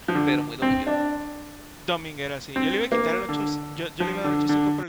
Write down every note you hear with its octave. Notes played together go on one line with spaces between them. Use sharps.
F3
D3
C4
D4
C4
A#3
D3
F3
D3
D3